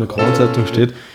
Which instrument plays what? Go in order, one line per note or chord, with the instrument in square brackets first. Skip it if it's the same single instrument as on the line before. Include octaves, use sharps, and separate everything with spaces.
[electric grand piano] C#4 F4 A4 E7